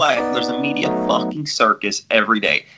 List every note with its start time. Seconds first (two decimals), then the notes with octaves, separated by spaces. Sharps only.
0.17 B3 D#4 D5
0.83 F#3 A3 B3 D#4